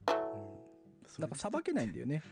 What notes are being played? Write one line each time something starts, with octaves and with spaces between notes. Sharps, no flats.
E3 F#3 A3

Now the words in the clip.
うん。なんかさばけないんだよね。